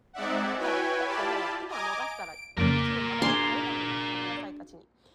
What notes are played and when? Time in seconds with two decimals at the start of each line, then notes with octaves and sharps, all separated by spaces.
0.13 G#3 C4 D#4 D5 E5 F#5
0.57 E4 F#4 B4 C#5 G5 G#5
1.06 E4 F4 G4 D5 A5 B5
1.68 D#5 G#5 A#5 D6
2.02 D7
2.58 F2 C#3 A#3 A#4 D5
3.22 D4 F#4 G#4 C6